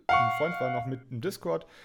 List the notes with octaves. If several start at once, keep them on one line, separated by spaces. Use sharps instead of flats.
F5 F#5 C#6